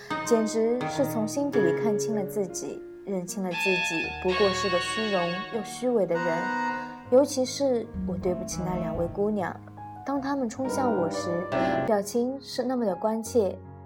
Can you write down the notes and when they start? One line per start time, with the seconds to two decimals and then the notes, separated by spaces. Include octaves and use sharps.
0.10 D#4
0.81 D#3
1.53 C#3
3.51 G#5 A5
4.28 F#4 C#5
6.14 B3 C5 A#5 F#6
7.94 F#2 F#3
8.22 D#3 A3
8.50 D2 E3
8.69 F1 F3 A3
8.94 D2 A2 D#3
10.65 G2 D#4 A#4 B4
11.14 D5
11.52 F1 C3 F#3 D4 E4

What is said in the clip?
简直是从心底里看清了自己，认清了自己不过是个虚荣又虚伪的人。尤其是我对不起那两位姑娘，当她们冲向我时，表情是那么的关切，